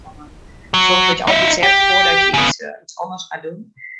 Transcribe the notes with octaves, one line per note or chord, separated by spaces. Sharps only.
F#3
D#4 E5
G4
C#3 B3